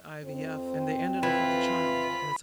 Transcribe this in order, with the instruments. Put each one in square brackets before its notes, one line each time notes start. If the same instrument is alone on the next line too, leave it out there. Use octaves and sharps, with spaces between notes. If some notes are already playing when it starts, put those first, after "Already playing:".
[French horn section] F2 C4
[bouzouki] E3 [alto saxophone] F4 [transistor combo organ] B5